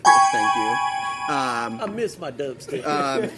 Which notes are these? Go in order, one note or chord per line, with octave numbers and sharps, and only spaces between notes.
G5 G#5 B5 C#6 G#6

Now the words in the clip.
Thank you. Um, I miss my dubstep.